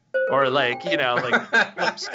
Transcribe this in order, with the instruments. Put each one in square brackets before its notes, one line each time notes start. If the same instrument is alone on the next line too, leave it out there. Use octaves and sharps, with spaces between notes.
[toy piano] C5
A#4
G#4
D4
G5
D5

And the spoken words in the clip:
Or like you know like I'm